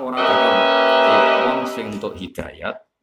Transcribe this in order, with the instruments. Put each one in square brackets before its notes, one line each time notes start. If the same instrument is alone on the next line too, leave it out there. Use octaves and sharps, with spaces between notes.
[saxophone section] A#3 C#4 G4 B4 D#5 E5